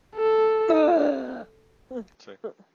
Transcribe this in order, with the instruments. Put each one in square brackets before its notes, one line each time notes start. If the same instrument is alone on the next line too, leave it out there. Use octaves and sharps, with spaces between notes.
[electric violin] A4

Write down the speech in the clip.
Sí, está